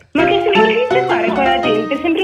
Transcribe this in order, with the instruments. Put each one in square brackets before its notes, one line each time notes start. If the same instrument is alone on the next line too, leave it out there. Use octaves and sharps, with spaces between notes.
[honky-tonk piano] C3 F4 F5
F#3 A3 A4 A5
C3 F#4 F#5
F4 F5
F#3 A3
F#5
F4 F5
C3 D#4 D#5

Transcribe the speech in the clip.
ma che figura dice fare quella gente? Sembri